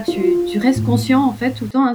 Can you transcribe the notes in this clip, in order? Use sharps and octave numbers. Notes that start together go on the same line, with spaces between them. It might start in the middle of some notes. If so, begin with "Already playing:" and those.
F4
A2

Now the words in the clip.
tu, restes conscient en fait tout le temps.